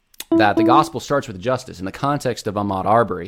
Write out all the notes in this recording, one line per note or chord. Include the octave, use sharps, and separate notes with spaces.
E4
E4